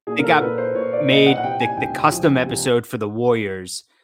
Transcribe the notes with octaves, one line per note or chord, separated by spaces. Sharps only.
A#2 G#4
A#4
A4
A#2 B4
C5
A#2 C#5
D5
A#2 D#5
F#5
F#5
C3 G5
G#5
C#2 G5
F3
C3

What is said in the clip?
it got made the the custom episode for the Warriors